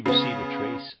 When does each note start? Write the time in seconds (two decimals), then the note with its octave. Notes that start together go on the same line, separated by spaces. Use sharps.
0.06 C#3 B3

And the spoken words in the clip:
receive a trace